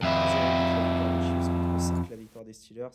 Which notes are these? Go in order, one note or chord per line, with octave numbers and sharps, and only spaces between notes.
F2 E4